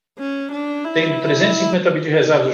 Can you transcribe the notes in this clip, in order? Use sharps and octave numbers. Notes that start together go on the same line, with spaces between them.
C#4
D4
E4